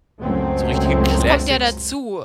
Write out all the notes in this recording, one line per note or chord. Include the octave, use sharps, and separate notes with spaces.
C#2 F#2 F#3 G#3 A3 C4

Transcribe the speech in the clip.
so richtige Das Classics. kommt ja dazu.